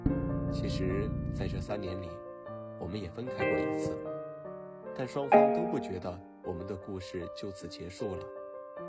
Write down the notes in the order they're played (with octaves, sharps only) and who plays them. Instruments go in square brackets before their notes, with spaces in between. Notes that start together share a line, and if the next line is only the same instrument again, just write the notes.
[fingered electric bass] E1 A#1 D3 C#4
[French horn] D#3 [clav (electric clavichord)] G4 C5
[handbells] A#3 G#4 D#5 F5 G5 G#5